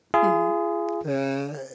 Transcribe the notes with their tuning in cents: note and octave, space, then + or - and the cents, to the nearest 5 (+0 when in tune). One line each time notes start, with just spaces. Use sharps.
F4 -40 G#4 +0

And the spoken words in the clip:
mhm. äh,